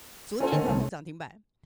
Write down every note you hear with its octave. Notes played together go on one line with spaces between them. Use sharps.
C#4 A4 C5
D3 D#3
C2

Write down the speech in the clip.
昨天也跳空涨停板，